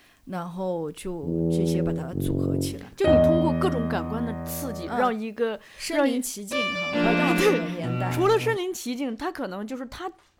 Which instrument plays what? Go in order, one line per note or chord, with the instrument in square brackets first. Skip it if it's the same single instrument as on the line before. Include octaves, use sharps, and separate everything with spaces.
[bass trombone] E2
F#1
[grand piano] E2 D#5
[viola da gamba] D5
F3 A#3 D4
B2